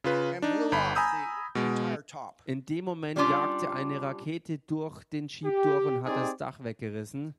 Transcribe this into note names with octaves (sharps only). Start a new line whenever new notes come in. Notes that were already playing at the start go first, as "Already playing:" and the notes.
C#3 F4 B4
D4 D#4
G1 B5
G#5 A#5 B5 D#6 E6 G6
B2 G#3
G3 C#4 D4 F4 G4
G4
C4 D#4 G4 G#4 D5